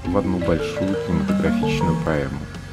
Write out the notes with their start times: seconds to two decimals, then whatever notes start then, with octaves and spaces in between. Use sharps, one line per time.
0.06 C4
0.24 E4
0.41 D5
0.60 A4
0.77 D5
0.94 A#4
1.11 G3
1.29 G3
1.46 A#3
1.63 D3
1.81 E3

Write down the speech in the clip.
в одну большую кинематографичную поэму.